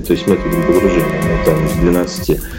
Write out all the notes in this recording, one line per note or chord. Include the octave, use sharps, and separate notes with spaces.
F#3 G#3 E4 F#4 C5 D#5